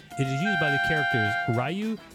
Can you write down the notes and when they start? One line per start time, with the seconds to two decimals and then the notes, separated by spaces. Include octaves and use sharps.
0.12 F5
0.46 G5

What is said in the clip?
It is used by the characters Ryu,